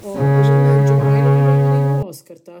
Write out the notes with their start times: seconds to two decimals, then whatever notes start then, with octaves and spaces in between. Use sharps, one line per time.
0.16 C#3
1.02 C#3